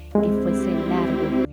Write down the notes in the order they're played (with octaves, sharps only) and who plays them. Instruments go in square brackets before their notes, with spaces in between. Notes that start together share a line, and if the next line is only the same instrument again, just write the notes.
[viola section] G3 C4 E4 G4 [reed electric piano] G#3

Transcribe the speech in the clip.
que fuese largo